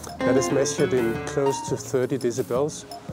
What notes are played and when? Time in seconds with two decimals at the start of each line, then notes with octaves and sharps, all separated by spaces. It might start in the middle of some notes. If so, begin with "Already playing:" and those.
0.21 C4
0.36 F4
0.50 D3
0.78 F#3
0.98 D3
1.15 D3
1.46 A#5